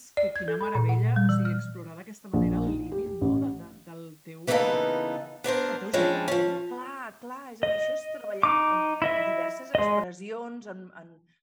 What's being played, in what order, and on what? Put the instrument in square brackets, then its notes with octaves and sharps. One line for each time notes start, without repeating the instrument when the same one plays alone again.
[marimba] D5
G#6
A4
B5
A#2
F#5
G3
E3
F6
[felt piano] A#1
D#4
G4
G4
A1
[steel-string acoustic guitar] C#3 E3 A#3 B3 D#4 A4
B3 D4 A#4 C5
F3 G3 G#3 C#4 D4
F3 C#4
[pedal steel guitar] D#5
D#4 D6
E4 D#5 E5
G#3 D#5